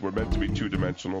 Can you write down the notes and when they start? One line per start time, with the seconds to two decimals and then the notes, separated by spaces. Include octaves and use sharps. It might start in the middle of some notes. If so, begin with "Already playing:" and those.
0.18 F2
0.31 E4
0.48 D3
0.74 D3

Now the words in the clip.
were meant to be two dimensional,